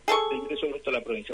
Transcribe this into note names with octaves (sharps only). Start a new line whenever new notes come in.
G#4 A4 A5 C#6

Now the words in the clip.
del ingreso bruto a la provincia.